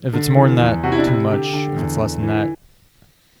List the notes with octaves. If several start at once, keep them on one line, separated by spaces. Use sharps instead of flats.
D3
E3
E2
C3 F#4
E4
D4
C3 E4
D3 G4
D3
E2
D3
E3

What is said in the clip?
If it's more than that, too much. If it's less than that,